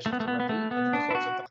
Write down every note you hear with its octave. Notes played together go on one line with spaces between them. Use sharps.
A3
B3
A3
B3
B3
A3
B3
D4
E4
F#4